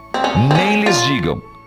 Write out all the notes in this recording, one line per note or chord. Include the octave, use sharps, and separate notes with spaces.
C4
C#4
C4
C#4
F4